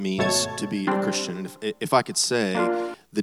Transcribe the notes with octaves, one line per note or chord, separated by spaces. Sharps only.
G#1 B2 A3 C#5 A5 G#6
G3 C4 D4
A#3 D4 F4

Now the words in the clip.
means to be a Christian. And if, if I could say, the